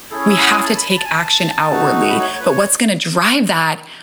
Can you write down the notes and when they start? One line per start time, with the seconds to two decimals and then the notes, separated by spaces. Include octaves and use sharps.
0.10 C#4 E4 G#4 A4
0.20 C#5
0.31 E5
0.40 F#5
0.50 G#5
0.63 A5
0.77 B5
0.90 B5
0.98 A5
1.05 G#5
1.13 A5
1.70 A3 D#4 F#4
2.01 C#6
2.10 B5
2.20 C#5
2.33 C#5
2.40 B4
2.49 C#5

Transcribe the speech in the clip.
we have to take action outwardly. But what's going to drive that